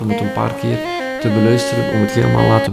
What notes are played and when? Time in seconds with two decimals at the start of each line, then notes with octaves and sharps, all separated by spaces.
0.09 A#3
0.24 C4
0.40 C#4
0.70 D#4
0.85 F4
1.00 C4
1.19 D#4
1.30 C#4
1.92 C4
2.22 C4
2.37 C#4